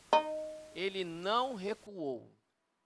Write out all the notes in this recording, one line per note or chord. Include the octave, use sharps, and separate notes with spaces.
D#4